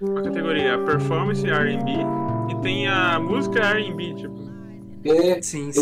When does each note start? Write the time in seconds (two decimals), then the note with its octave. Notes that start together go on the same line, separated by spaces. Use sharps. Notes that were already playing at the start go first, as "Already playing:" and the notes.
Already playing: G3
0.25 C#4
0.59 G4
0.93 C#3
1.26 G3
1.61 A#3
1.95 E4
2.28 A#2
2.62 C#4
2.96 E4
3.30 G3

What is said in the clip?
a categoria Performance RB e tem a música RB, tipo, É, Sim, sim.